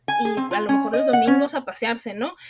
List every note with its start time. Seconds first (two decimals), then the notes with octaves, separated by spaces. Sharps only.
0.08 G#5
0.25 G#4
0.37 C4
0.51 F4
0.69 C#4
0.93 D#5
1.13 F#5
1.27 C#4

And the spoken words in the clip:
y a lo mejor los domingos a pasearse, ¿no?